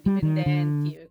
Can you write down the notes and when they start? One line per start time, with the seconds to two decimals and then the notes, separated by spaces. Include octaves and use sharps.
0.06 G3
0.23 D#3
0.46 D3